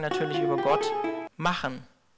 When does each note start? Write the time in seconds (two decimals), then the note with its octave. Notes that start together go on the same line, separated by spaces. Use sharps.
0.11 F#4
0.34 F4
0.58 G4
0.69 G#4
0.81 A4
0.92 G#4
1.04 E4